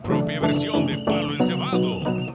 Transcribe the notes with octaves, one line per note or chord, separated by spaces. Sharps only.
F#2 C#3 E3 A3 D4
F#2 C#3 E3 A3 D4
F#2 C#3 E3 A3 D4
F#2 C#3 E3 A3 D4
B2 F#3 B3 D#4
B2 F#3 B3 D#4
B2 F#3 B3 D#4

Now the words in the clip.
propia versión de palo encebado